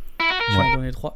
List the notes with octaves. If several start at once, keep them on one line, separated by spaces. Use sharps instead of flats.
E4
F#4
A#4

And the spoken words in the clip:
Je vais en donner trois.